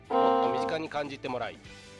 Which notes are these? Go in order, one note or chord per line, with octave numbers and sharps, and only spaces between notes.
A#3 C4